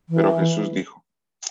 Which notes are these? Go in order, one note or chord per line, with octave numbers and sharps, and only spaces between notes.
E3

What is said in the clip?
Pero Jesús dijo,